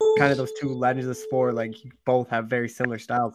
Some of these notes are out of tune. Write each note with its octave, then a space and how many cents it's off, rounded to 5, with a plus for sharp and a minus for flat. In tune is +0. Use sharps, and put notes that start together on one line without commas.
A4 -20